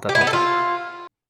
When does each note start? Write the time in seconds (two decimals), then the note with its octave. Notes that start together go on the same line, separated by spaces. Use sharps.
0.09 G4
0.15 E4
0.21 B3
0.27 A4
0.33 F4